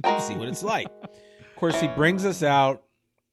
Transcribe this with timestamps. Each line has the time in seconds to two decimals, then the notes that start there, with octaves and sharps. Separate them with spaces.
0.04 G#3 F#4 A#4 C5 G5
1.70 E3 C#4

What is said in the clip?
see what it's like?" Of course, he brings us out,